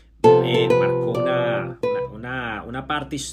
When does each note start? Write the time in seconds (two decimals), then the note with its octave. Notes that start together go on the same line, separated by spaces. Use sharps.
0.24 C3 F3 B3 A4
0.54 A4
0.70 B4
1.15 D5
1.83 B4